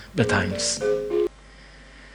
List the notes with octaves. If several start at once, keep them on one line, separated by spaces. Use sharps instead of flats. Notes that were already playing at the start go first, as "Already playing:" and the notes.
F3 A#3 D4 G#4 C5
A#4 D5
D#3 G#3 C4 G#4 C5
F4 G#4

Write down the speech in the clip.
betegnelsen.